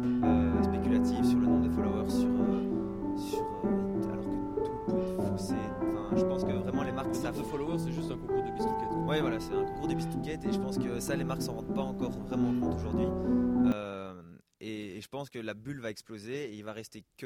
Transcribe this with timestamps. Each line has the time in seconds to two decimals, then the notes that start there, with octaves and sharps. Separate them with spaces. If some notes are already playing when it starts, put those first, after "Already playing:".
Already playing: B2
0.23 E2
0.53 G3
0.85 B3
1.16 B2
1.47 E2
1.77 G3
2.09 B3
2.40 G3
2.71 A2
3.02 D4
3.33 A4
3.63 G3
3.94 A2
4.25 D4
4.57 A4
4.88 F#3
5.19 G2
5.49 C4
5.81 E4
6.11 F#3
6.42 G2
6.73 C4
7.05 E4
7.35 A3
7.66 E3
7.97 E4
8.29 G4
8.59 A3
8.90 E3
9.21 E4
9.52 G4
9.83 E3
10.14 C3
10.45 G3
10.76 C3
11.07 E3
11.38 C3
11.69 G3
12.00 C3
12.31 B2
12.62 E2
12.93 F#3
13.24 B3
13.55 B2